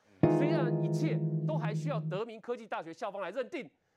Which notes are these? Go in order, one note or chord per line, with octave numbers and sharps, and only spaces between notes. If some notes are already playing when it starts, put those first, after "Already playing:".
D#3 E3 G#3 D#4 F4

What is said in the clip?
嗯、虽然一切都还需要德明科技大学校方来认定。